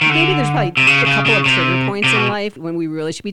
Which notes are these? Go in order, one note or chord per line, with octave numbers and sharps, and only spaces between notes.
D#3
D3
C3
C#3
C#3
C#3
C3
C3
B2